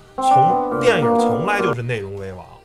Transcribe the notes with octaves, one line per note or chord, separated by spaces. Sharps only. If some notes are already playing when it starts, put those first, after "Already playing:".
C4
D4
B3
A#2
A#3
B3
A#2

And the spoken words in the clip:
从电影从来就是内容为王，